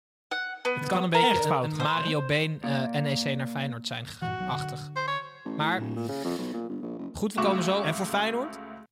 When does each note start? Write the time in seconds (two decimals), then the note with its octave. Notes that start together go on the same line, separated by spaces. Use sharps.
0.31 F#5
0.65 B3
1.15 A#4
1.80 C5
2.64 A#2
4.22 G2 A#2 E3 F#4
4.38 B1 F#3
4.52 D3
4.96 C5
5.07 C#5
5.45 A1
5.59 A2
5.80 D1
5.96 A#2
6.09 C#3
6.24 F2
6.38 B1
6.54 A#2
6.69 G1
6.82 A#1
6.99 F#1
7.37 C#2 A3 F#4 C#6 D6 E7